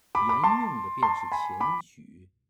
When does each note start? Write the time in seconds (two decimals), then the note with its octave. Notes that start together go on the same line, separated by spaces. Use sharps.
0.15 B5 D6
0.29 B5 D6
0.44 A5 C6
1.02 A5 C6
1.32 G#5 B5
1.60 B5 D6